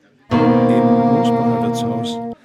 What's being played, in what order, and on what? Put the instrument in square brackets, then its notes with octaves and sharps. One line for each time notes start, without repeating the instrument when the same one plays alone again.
[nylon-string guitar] B2 D#3 C5 [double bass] A#3